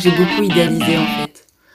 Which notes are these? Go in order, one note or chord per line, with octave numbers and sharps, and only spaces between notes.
A#3 F4
A3
G3 E4
A3 D4
D3 A#3
A3
A#2 G3
C3
D3 A3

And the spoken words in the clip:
j'ai beaucoup idéalisé en fait.